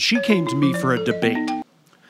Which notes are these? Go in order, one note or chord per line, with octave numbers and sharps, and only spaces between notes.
C#5
F4
E4
F3
D5
A4
D#5
B3
D#4
G5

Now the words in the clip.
she came to me for a debate.